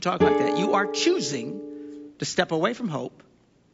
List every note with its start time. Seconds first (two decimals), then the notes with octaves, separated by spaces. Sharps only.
0.20 D4 G#4 A4